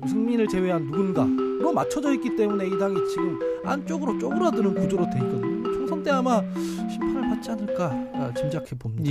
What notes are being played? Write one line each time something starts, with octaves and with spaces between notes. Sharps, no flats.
C4
C4
E4
E4
G4
C4
G4
B4
B4
E4
E4
G4
G4
G4
E4
B4
F#3
F#3
E4
A3
G4
F#3
A3
G4
E4
G4
F#3
F#3
F#3
E4
A3
E4
B3
C5
C5
B3
B3
C5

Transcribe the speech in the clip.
유승민을 제외한 누군가로 맞춰져 있기 때문에 이 당이 지금 안쪽으로 쪼그라드는 구조로 돼 있거든요. 이거 총선 때 아마 심판을 받지 않을까 아, 짐작해 봅니다.